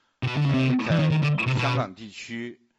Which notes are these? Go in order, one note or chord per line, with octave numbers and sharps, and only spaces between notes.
C3
B2
D3
C#3
C3
E3
D#3
D#3
D3
C3
B2